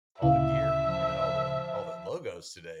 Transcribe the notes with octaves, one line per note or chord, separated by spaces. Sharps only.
D2 A#2 C#3 E4 E5 F5
F3